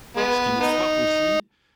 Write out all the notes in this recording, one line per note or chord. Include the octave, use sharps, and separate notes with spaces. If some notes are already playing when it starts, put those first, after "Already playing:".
G#3 B3
B3 D#4